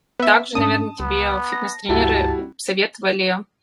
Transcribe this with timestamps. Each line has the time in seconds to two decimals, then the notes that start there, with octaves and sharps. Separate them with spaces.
0.19 B3 E5
0.55 G#2 C#4 D4 A5 D#6
1.00 C#2 B3
1.52 A#6
1.89 C#2 G2 G3 E4 F#4 A5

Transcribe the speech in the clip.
также, наверное, тебе фитнес-тренеры советовали